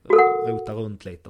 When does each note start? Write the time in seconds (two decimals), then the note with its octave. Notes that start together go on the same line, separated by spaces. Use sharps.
0.10 F#4
0.13 A4
0.16 A#4
0.18 F#5